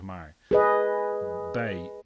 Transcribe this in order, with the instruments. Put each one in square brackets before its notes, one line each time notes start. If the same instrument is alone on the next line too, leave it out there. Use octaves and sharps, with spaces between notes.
[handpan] G#4 B4 D#5